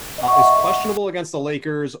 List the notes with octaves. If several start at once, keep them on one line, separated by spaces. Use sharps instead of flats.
D#5 E5 F#5 C#6